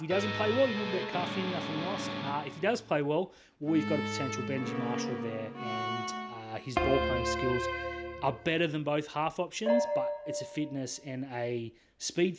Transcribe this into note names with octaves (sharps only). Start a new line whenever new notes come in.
G#2 B4 D#5 A#5 E6
G#3 A3
A2 D3 G3 C#4
G#2 G#3 A4
C#3 A#3 B3
A3 F#4
D2 A2 F4 C5
D5 D#5 F#5 A#5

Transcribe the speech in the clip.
he doesn't play well, you remember about Cuff in, nothing lost. Uh, if he does play well, well, we've got a potential Benji Marshall there, and uh, his ball playing skills are better than both half options, but it's a fitness and a speed